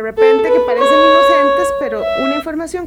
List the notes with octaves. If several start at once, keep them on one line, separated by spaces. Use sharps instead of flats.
A4
B4
C#5
E5